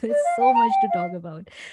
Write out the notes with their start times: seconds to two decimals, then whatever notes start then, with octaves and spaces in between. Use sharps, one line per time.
0.10 D5
0.24 F5
0.40 G5
0.54 A#5
0.70 G5
0.90 F5